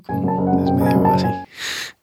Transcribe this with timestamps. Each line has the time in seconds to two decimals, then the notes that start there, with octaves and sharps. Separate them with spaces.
0.09 F#1 G#5
0.23 F#2 A5
0.38 F#1
0.47 F#5
0.53 F#2
0.66 F#1 G5
0.81 F#1
0.86 G#5
0.95 F#2
1.05 A5
1.10 F#1
1.24 G#5